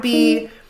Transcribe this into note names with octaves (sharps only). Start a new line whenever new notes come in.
D#4